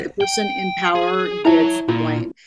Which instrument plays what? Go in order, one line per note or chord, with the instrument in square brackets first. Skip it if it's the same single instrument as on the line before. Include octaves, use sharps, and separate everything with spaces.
[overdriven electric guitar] G5
G#4
[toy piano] E4 E5 A5 [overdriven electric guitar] C#5 A#5
[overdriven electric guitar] A#2 [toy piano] F4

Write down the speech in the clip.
uh, the person in power gets the blame.